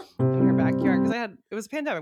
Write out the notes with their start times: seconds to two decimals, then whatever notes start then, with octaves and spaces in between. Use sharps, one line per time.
0.19 C3
0.40 G3 C4
0.60 C3
0.81 G3 C4